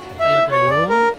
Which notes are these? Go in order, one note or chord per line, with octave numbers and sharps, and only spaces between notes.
E5
C#5
D5
A#4